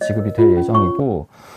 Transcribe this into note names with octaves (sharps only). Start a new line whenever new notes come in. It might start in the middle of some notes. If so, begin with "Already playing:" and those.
C#5 D#5
A#4
F4
C#4
C#5 C#6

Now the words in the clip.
지급이 될 예정이고